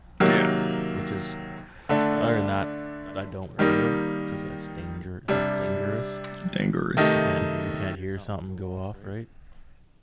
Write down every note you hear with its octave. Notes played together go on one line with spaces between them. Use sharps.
C3 D#3 F#3 A#3
D3 A3 D4
D#3 G3 A#3 D#4
C3 G3 D4
C3 D#3 A3 D#4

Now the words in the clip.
yeah. which is other than that, I don't wear them because that's danger. That's dangerous. Dangerous. You can't hear you can't hear something go off, right?